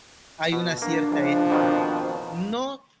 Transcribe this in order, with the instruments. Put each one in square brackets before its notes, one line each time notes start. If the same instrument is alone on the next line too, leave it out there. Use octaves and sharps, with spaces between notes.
[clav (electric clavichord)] B2
[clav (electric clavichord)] A#3 [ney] D4
[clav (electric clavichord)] C#2 [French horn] F3
[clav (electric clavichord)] F2 B2 D#3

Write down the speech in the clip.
hay una cierta ética. No